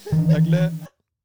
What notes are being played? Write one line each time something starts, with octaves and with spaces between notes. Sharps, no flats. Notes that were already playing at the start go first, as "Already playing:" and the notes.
D#3 E3 D4